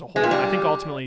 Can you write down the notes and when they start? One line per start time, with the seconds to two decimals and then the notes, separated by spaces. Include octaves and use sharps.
0.16 G#3
0.23 A#2
0.31 G3